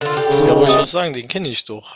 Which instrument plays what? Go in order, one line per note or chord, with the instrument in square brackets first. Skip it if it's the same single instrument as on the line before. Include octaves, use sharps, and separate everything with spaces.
[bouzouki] D3 F4
D3 G4
[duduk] C#3
[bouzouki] A3 D#5